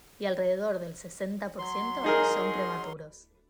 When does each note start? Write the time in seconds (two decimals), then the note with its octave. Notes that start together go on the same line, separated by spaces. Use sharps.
1.59 F#3 C6
2.04 D#4 G#4 A#4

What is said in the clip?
y alrededor del 60% son prematuros.